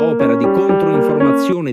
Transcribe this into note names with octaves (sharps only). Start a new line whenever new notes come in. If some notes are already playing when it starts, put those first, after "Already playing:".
Already playing: A#3
C#4
G3
G3
A#3
C#4